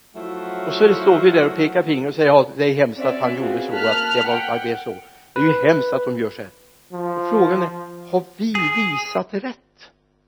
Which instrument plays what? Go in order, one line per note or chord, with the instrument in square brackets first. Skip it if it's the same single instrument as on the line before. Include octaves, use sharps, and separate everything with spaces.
[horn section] F3 F#3 A3 E4 F#4
[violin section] C4 C#4 F#4 D5 E5
B3 C4 F4 F#4 G#4
A#3 A5 F6 F#6 B6
F#5 G5
[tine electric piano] B4
[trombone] F3
[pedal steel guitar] G#4